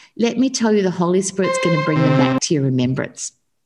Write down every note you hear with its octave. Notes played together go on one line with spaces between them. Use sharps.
C5
C3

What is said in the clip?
Let me tell you, the Holy Spirit's going to bring them back to your remembrance